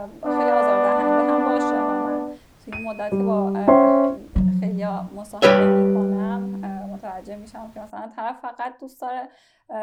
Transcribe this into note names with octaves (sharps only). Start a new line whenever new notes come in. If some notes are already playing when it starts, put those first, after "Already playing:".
B3 D4
D#7
G3
C#4 C5 E5 G5 C6
F3 F#3
G3 G4 B4 C#5 E5